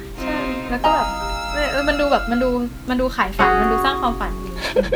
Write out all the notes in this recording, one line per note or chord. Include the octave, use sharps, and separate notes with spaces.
C4 D#4 F4
D#5 F5 G#5 A#5 D#6 E6
C#4 F#4 G#4